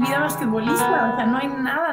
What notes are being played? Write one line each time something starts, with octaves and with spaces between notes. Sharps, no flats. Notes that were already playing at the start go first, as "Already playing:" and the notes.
Already playing: C#3 E3 G3 C#4
A#3
B3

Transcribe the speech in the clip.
vida basquetbolista, o sea, no hay nada,